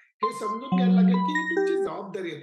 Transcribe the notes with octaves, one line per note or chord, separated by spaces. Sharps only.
C6
F#3
B5
A#6
G4